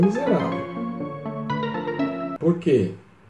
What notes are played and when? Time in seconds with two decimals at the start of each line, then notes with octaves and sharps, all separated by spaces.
0.03 F3 G#4 G#5
0.15 A4 A5
0.27 C#4 B4 B5
0.40 C5 C6
0.51 F3 C#5 C#6
0.77 A#3
1.00 D3
1.25 A3
1.50 D3 B4 B5
1.63 A#4 A#5
1.74 F3 A4 A5
1.87 A#4 A#5
1.99 C#4 E5 E6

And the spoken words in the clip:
miserável. Por quê?